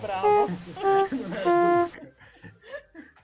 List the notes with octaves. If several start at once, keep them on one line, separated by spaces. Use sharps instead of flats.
G#4
G4
F4